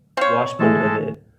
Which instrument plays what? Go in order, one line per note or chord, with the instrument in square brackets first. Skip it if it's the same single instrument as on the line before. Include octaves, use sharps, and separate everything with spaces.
[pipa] C4 C#5 [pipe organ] C5 F5
[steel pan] E3 A3 G#4 [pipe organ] G#3 A4 A5